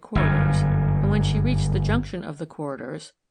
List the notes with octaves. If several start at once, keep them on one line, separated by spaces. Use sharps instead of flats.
G1 F#2